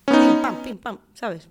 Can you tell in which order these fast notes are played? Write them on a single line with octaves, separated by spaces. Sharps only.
C#4 B3 D#4